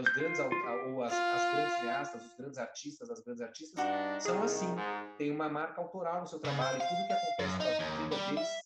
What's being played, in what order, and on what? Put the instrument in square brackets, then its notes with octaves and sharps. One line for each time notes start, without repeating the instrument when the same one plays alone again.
[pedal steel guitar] G6
F4
F4
G4
[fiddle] F4
[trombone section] G2 D4 [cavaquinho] D#4 F#4
[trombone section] C2 D#3 [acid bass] G#4
[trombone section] G#2
[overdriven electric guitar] C#3
C5
F5
F5
F#2
D#4
D#2
G3
E5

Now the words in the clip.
Os grandes ou as, as grandes cineastas, os grandes artistas, as grandes artistas são assim. Tem uma marca autoral no seu trabalho e tudo que acontece com a vida deles